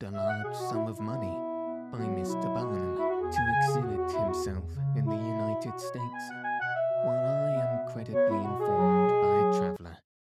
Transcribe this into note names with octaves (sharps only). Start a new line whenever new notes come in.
B2 E5
F#5
B2 G#4
F#4
B2 E4
E4
B3
B2
B3
F#3 F#4
B2 E4
G#3 F#4
E2
E4
F#4
E2 G#4
G#5
C#3 G#5
G#4
E2 F#4
F#4
E2 E4
F#4
E2
C#3
B2 E4
B2
B2 F#4
C#5
B3 B5
G#5
B2 F#5
G#5
B2 F#5
E5
B2
B2
B3
B2
B3 C#5
E4
B2 F#4
G#4
F#3
B2
F#3